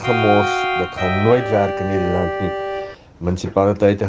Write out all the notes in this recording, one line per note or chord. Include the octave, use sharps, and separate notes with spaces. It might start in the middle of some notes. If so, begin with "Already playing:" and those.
F#4 F5 G5 C6 D#6
F#3 D#5 E5 G5
G4 D5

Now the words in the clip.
gemors. Dit gaan nooit werk in hierdie land nie munisipaliteite